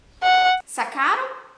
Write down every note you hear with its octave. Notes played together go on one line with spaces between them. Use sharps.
F#5